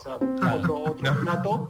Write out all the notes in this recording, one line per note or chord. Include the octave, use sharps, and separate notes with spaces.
C4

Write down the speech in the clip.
sea, otro, otro plato.